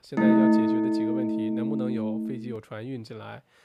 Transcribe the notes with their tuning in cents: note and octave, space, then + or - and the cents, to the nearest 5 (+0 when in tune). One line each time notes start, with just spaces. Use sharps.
A3 +0 E4 -25